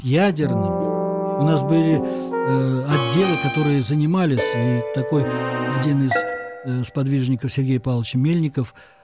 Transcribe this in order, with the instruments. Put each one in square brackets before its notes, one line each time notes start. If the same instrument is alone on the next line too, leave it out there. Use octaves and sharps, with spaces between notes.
[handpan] F3 [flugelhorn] G3
[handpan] D#4 F#4 A4
C4 F#4 G#4
[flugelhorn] A#4
[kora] A#2 [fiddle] C#4 C#6
[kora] D#5 [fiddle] G5
[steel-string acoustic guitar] A4 B4 D5
[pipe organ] B2 C4 D#4
[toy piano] B4 F5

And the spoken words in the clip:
С ядерным. У нас были э, отделы, которые занимались, и такой один из э, сподвижников Сергея Павловича Мельников,